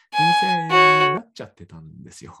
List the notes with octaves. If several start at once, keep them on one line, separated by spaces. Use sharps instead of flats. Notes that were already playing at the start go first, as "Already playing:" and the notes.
G#5
F#4 C#5